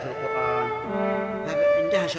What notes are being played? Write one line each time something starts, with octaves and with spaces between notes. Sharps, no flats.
A4
G3 A3
D5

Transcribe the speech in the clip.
في القرآن. فاندهش